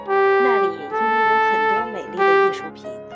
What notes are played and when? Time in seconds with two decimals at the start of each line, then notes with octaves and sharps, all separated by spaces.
0.09 G4
0.93 A4
2.19 G4